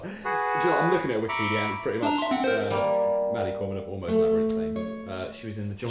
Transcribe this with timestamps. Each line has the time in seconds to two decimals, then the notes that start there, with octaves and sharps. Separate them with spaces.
0.25 F#4 G#4 B4
1.29 E5 A#5 B5 C#6 D6
2.03 D4 A5 A#5
2.18 E5 C6
2.31 C4 F#5
2.44 A#4 C5
2.70 G3 A#3
4.08 A3
4.76 C#5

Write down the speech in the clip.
Do you know? what? I'm looking at Wikipedia and it's pretty much uh, Maddie Corman of almost Labyrinth fame. Uh, she was in the John.